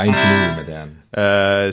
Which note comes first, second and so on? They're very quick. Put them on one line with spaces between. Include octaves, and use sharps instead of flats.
C3 G3 E4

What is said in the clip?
Ainult miime tean äh,.